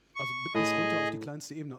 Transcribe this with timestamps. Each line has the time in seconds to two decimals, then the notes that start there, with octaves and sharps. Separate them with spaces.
0.15 C#6
0.55 A2 G#4 D#5